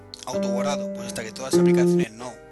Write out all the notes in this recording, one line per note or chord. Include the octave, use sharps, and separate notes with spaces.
G3
F3